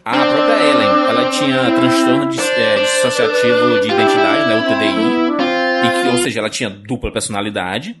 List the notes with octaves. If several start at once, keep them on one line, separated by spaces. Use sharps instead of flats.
C4 D4
E4
D4 C5
D4
B4
A4
B4
F4 G4
E4
D4
E4
D4
B3
C4
A3
B3
D4
C4 F4
B3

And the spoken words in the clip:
A própria Ellen, ela tinha transtorno dis- é, dissociativo de identidade, né, o TDI. E que, ou seja, ela tinha dupla personalidade.